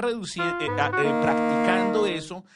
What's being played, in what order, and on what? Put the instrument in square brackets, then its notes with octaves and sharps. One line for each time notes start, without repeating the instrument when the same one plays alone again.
[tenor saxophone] F4
[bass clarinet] G#2 [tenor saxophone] B3
[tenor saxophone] F#4
[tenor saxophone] D#3 [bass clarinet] A#3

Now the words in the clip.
eh, eh, practicando eso,